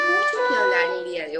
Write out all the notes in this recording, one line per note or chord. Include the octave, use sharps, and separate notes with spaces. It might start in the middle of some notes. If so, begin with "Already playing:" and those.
Already playing: D5
B4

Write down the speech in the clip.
mucho que hablar el día de